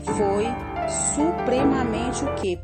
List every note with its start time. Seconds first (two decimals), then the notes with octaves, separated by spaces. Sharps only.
0.07 A1 G2 D3 A5
0.44 G5
0.76 F5
0.82 E5
1.20 A4
1.38 G4
1.57 F1 E2 E3 A3 G4
1.95 F4
2.27 D5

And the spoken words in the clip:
foi supremamente o que?